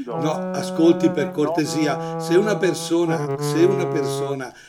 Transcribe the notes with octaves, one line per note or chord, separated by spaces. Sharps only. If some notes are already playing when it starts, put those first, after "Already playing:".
E3
F#3
E3
E3
D3
C#3
D3
C#3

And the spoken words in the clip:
no, ascolti per cortesia, no. se una persona, se una persona